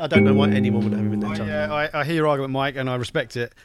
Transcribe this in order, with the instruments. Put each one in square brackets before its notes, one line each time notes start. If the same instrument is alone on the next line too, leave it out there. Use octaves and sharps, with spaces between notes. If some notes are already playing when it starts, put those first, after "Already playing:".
[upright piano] G#2 G4 C#7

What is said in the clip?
I don't know why anyone would have him in their I, time. yeah, I, I hear your argument, Mike, and I respect it.